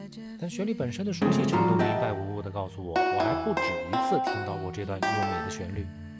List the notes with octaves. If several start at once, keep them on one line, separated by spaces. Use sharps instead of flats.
F2 A#2 C#3 G#3 A3 C4
F3 G3 F4 F#4 A#5
G4 D#5 E5 F#5 G5 A5
F#4
E3
C5
C4
F#4
G4
A4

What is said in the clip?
但旋律本身的熟悉程度明白无误地告诉我，我还不止一次听到过这段优美的旋律。